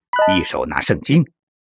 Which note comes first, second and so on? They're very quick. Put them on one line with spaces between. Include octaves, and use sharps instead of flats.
B5 F#6 D#5 A5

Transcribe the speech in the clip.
一手拿圣经，